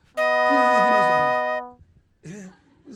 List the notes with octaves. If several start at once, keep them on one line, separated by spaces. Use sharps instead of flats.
B3 D#5